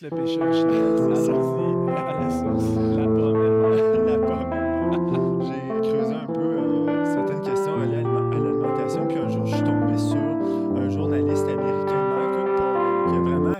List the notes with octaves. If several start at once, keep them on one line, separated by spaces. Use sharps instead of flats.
E3
E3
A3
C3
C3
F3
C4
E2
A2
A2
A3
A3
A3
E2
C4
E4
F3
C3
C4
A3
A#3
E3
D4
D4
G3
G3
A#2
G4
D3
C4
E3
A2
D4
A#3
E4
G3
G2
D3
G3
G3
G3
C4
G3
F4
F2
D3